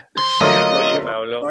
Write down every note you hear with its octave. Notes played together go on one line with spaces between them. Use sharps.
C5 C6
D3 F#3 A3 A#3 F4 D#5